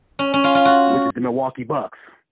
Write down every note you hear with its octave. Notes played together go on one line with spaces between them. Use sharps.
C#4
C#4
F4
F4
F#4